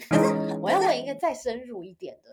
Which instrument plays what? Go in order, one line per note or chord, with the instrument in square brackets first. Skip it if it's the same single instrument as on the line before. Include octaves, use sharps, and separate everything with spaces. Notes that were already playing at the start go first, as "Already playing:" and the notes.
[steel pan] E3 G#3 C#4 D#4